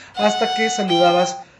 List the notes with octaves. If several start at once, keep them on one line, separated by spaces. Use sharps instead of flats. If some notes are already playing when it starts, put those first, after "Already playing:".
F#5
G5